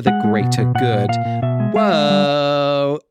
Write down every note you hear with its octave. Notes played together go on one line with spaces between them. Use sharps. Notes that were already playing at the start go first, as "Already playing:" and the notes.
G#3 F#5
G#3
B2
B2
A#2 F#5
A#2
A#2 F5
A#2
B2 E5
G#3
G#3 F5
G#3
G3